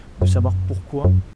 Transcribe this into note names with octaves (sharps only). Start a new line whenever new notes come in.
F#2
F#2